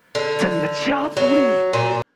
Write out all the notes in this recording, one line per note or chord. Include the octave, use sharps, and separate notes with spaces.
D3
F#3
A#2